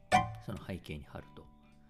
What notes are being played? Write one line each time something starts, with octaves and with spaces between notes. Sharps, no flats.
D5 F#5 G5 B5 C6